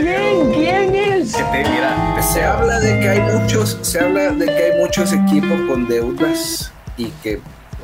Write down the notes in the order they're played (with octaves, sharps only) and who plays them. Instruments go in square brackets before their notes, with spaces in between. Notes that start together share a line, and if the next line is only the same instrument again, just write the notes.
[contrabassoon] A#1 [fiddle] C5
[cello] D2 [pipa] A#4 D#5 F5
[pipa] A3 D#4 F#4 [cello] D4 G#4
[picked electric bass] G#1 E3 [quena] G5
[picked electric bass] C2
[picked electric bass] A2 G#3 C4 [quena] A#4 [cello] D#5 F5
[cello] F3 [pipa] E4
[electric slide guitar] D4
D5
G3
F4
E4